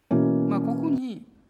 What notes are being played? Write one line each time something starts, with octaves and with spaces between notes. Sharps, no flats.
B2 E3 A#3 C#4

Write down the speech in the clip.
まあ、ここに